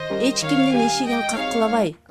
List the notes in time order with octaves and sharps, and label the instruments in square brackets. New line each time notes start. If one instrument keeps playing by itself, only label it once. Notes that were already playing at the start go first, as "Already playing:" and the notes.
Already playing: [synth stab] D#3 [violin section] C5 D#5
[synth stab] G3 C#4 G4 A#4
[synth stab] D#3 [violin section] C#5 F5
[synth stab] G3 C#4 G4 A#4 [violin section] F5 G#5
[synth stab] G#3 [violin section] D#5 G5
[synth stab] C4 D#4 G#4 [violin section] C#5 F5
[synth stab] G#3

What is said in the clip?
Эч кимдин эшигин каккылабай.